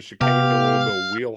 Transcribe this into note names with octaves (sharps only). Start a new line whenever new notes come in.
C3 B3 G4 F5